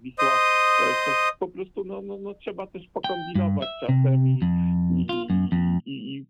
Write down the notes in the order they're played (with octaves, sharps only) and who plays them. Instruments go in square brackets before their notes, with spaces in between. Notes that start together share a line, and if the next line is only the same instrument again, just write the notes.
[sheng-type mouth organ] C5 D#5 D#6
[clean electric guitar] G5
G2
E5
C3
F2
F4
F#2
F2